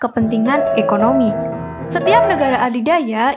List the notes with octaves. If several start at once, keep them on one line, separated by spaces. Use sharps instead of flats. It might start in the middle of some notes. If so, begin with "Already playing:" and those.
E3 G3
G#2 C#5
E5
C#5
E3 G3
E2 E5
C3 E3 A#3
E2
C3 E3 A#3
C#5
E2 E5
G5
C3 G3
G#5